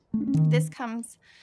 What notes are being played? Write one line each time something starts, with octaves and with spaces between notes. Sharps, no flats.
A3
D4
C#4
D#3